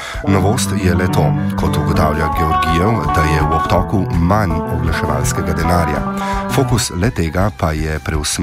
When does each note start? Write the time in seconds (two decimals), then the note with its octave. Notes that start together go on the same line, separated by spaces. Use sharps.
0.24 D3
0.38 G2
0.53 G2
0.66 G2
0.80 G2
0.95 F#3
1.09 D3
1.23 G2
1.38 G2
1.52 G2
1.66 D3
1.80 G2
1.94 A3
2.09 A3
2.22 C#4
2.38 F#4
2.51 F#4
2.66 F#4
2.80 A3
2.94 D3
3.08 F#4
3.23 D3
3.37 C#4
3.52 F#4
3.65 A3
3.79 E2
3.94 B2
4.08 E2
4.22 E2
4.36 E2
4.50 A3
4.65 B2
4.79 E2
4.93 A3
5.08 B2
5.22 E2
5.37 G3
5.50 C#2
5.65 B3
5.79 C#2
5.93 G3
6.07 G3
6.21 G3
6.36 G3
6.50 B2
6.65 B2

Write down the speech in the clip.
Novost je le to, kot ugotavlja Georgijev, da je v obtoku manj oglaševalskega denarja. Fokus le tega pa je,